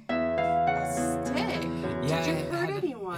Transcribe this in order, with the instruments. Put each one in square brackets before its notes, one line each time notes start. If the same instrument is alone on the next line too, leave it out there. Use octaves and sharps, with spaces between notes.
[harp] E2 E5
E3 F5
C#3 F#5
E2
E2
E3
F#2
E3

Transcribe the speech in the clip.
A stick. Yeah, Did you hurt had, anyone?